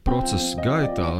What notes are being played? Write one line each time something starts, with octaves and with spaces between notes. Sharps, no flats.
C4 G5
F3
C4
F3 D#5
F3
D5
F3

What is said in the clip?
procesa gaitā